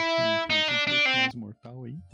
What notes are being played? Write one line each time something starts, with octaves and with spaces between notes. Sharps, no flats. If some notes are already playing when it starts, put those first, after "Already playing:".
Already playing: E4
D#4
D4
D4
C4